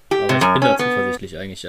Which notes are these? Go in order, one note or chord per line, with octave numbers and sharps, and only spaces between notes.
G4
C3
F#2
C#4
B3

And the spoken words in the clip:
Aber ich bin da zuversichtlich eigentlich.